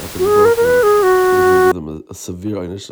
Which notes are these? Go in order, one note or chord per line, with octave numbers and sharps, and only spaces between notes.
F#4
G#4
A#4
A#4
B4
G#4
F#4